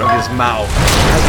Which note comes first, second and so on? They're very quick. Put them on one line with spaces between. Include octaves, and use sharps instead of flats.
C#6 F5 G#6 B5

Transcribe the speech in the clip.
of his mouth as